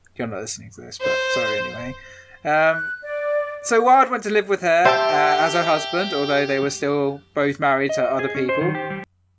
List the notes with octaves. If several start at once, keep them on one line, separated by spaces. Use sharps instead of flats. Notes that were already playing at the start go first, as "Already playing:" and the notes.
C5
F#6
D5
G4 C5 E5 A5 E6
D#5
G#4
C#4
C5
D#3
G4
G3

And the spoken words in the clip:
you're not listening to this, but sorry anyway. Um, so Wilde went to live with her uh, as her husband, although they were still both married to other people.